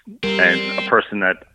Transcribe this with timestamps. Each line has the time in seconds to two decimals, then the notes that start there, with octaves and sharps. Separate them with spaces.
0.24 G3 C4 A#4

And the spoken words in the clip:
and a person that